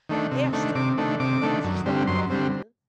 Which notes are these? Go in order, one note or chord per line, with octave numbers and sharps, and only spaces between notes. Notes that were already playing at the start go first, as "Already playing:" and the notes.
D#3 A3 D4
C3
D#3 A3 D4
C3 D6
D#3 A3 D4
C3 D6
D#3 A3 D4
F#2
D3 G3 C4
F#2 C6
D3 G3 C4